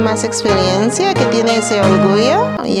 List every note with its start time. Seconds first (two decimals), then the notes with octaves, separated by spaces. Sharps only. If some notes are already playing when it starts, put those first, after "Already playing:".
Already playing: G#2 G#3 A#4
0.48 F2 C3 G#3 G#4
1.16 A#2 G#3 A#4
1.49 F5
1.82 G#2 D#3 G#3 D#5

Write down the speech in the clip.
más experiencia, que tiene ese orgullo y